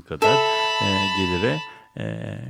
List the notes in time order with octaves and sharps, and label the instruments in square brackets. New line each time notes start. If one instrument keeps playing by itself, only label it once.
[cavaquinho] A4 E5 [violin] A5 B5